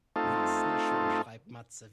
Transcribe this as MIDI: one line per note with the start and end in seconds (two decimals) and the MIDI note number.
0.16 1.22 57
0.16 1.22 60
0.16 1.22 63
0.16 1.22 65
0.16 1.22 69